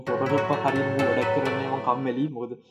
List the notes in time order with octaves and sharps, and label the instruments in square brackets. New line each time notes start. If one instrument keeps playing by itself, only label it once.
[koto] A2 F#4
F#3 E4
F#4
A3
A4
A2
A2 A4
F#3 B4
A3 D5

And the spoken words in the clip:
පොටෝශොප් හරිනමු වැඩක් කරන්නේ ම කම්මලි. මොද